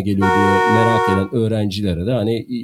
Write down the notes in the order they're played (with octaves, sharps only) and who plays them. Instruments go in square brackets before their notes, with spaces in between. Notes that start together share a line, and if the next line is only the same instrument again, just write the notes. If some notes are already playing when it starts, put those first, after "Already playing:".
[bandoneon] F#4 A#4